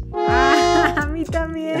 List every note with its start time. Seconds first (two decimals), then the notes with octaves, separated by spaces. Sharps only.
0.15 F4 G#4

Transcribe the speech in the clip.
Ah, a mí también.